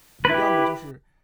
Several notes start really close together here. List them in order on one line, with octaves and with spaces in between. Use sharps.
B4 E4 G4